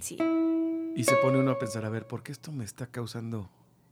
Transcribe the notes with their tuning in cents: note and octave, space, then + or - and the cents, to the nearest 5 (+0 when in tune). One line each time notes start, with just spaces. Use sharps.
E4 -15
C#5 -5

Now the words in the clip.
Sí. Y se pone uno a pensar, a ver, ¿por qué esto me está causando?